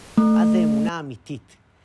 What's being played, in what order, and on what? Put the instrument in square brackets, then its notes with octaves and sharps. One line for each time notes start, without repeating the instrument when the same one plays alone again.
[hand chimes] A3